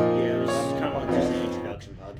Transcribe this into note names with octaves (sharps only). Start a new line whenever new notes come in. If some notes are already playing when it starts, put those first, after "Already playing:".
Already playing: A#2 F3 A#3 D#4 D#5
C#5
F2 F3 B3 D#4